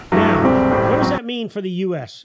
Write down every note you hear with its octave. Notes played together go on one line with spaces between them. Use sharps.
G2 F#3 A3 E4
E1 D2 C3 G3 C4
A1 A2 G3 C4
F#3 C4